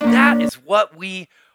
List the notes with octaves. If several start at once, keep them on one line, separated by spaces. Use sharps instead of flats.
A#3 C#4 D4